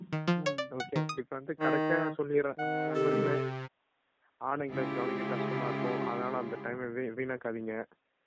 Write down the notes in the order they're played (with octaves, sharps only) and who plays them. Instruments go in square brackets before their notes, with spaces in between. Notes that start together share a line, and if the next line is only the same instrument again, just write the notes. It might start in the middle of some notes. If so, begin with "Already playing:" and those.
[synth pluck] D#3
F3
C#5
D5
F#5
D#3
D#6
[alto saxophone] D#3
[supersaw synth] C3 [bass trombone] D#3 [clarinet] F#5
[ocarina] G4 [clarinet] A4
[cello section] C#3 G#3 E4 F4 G4 G#4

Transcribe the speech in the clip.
ஓகே இப்ப வந்து கடைசியா சொல்லிடுறேன். நண்பர்களே கிளாஸ் கவனிக்க கஷ்டமா இருக்கும். அதனால அந்த டைம் வீணாக்காதீங்க.